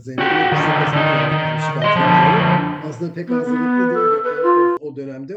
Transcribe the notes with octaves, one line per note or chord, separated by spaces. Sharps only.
F#4 G4
D3 D#3
D3 D#4
D#3
D#5 C6
D3 F3
B3
B3
A4
B4
F4